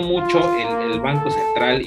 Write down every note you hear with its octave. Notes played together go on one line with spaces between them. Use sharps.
F4
A#3
A4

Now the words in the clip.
mucho el, Banco Central